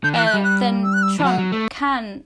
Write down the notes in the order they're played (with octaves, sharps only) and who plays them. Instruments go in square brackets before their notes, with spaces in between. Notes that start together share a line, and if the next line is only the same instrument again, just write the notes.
[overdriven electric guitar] D3 [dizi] G6
[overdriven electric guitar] E3 [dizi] F#6
[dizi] G6
F#6
[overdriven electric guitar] G3
[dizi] F#6
E6
F#6
E6
[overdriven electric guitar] E3
[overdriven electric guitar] F#3 [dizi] F#5
[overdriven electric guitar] F#3
A3